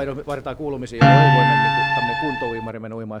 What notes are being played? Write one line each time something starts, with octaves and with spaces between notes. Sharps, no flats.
C#3 A5